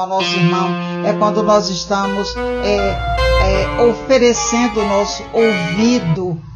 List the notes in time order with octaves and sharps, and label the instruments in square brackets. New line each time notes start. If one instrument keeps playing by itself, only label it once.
[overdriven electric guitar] F3
[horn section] B4
B3
F5
C5
D3
[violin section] G#4 A#4 D6
E5 F5 A5 C#6
C#4
C#4 G#4 D#5 F#6 C#7 D7
B3 E4 A#4